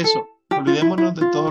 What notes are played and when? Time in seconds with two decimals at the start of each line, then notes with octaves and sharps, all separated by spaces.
0.04 A4
0.51 G4
0.67 F4
0.81 E4
0.98 E4
1.21 F4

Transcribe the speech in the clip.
eso, olvidémonos de todo